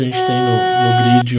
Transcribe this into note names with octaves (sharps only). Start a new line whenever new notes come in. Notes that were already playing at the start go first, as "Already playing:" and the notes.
F#4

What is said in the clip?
gente tem no, no grid